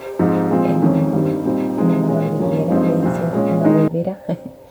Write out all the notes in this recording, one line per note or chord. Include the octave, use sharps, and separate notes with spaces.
G#2 F3 C4 D#4
A#2 F3 G#3 C4
F2 D#3 G#3 C#4
G2 D#3 G3 C4 D#4
A#2 G3 C4 D#4
C3 F3 G#3 D#4
A#2 G#3 C#4
G2 F3 A#3 C#4
G2 F3 G#3 C4 D#4
C2 A#2 F3 C4
A#2 G#3 C#4
D#3 G#3 D#4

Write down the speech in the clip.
en, en una madriguera, le hice una huevera